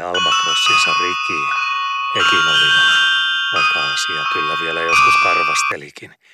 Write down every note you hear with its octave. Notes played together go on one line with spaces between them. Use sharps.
C#6 F#6 F#7
E6 E7
E6 E7
D#6 D#7
C#6 F#6
C#6 F#6
F#7
C#6 E6 F6 G6 F7
F6 F7
F#7
G6 G7
G6 G7
C#6 E6 F6 G6 F7
C#6 D#6 E6 G6 D#7
C#6 E6 G6
D#7
D6 D#6 F#6 D7